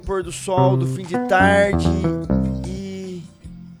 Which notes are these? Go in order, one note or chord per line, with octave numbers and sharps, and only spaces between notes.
C3
B3
F#2
E2
E2
E3
C2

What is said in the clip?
pôr do sol do fim de tarde e.